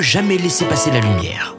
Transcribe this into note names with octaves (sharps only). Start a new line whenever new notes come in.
A3 C#4 F#4
E4 A4 C#5 E5
A3 C#4 F#4